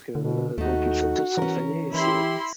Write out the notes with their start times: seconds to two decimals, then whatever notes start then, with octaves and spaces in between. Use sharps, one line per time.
0.15 B2 D3
0.58 D#2 A3 D#4 F#4
1.38 E3 C#4 A#4
1.94 E3 E4 G4 B5 C6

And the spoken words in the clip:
donc, donc il faut tout s'entraîner et c'est